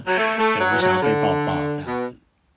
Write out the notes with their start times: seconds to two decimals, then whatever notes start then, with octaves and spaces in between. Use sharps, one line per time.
0.07 F#3
0.18 A3
0.39 A3
0.60 F#3
0.71 E3
0.81 F#3
1.02 D3
1.87 B2